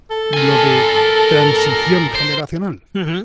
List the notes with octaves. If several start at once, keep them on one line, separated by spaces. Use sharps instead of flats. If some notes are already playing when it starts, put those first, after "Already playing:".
A4
A#4 G#5
C5